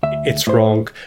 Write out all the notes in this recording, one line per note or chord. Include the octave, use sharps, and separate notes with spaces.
D2 E5
A2 C5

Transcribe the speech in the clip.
it's wrong.